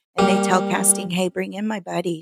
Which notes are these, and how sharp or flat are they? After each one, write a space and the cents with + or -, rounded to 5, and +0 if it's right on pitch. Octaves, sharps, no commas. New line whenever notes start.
G3 +15 A#3 +0 G4 -20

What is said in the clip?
and they tell casting, hey, bring in my buddy.